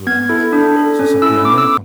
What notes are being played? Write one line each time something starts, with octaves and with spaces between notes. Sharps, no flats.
B3 G#6
E4 A4
D4
A4
C#4
E4 A4 E6
B3 D6
E6